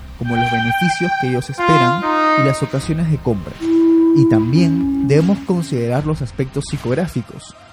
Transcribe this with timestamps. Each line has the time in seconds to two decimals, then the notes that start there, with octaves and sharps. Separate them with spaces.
0.23 G5
1.59 F4
2.02 D#4
3.60 E4
4.51 C#4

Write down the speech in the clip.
como los beneficios que ellos esperan y las ocasiones de compra, y también debemos considerar los aspectos psicográficos,